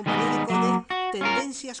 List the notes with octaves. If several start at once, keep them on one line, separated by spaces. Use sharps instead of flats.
D#3 G3 G#3 B3 D#4
F#3 A#3
F#4
C#4 F4 A#4